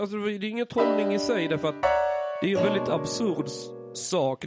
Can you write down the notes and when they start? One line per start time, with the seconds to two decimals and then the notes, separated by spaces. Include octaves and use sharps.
0.78 D4 G4 D#5 E5 B5
1.83 C#5 D5 E5 F#5 A#5 C#6
2.55 B2 G#3 A#3 D4 C#5